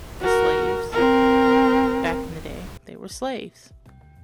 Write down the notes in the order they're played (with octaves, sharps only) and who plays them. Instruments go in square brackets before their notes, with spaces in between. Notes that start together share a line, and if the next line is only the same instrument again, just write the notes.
[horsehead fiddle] F#4 A#4
C4 A#4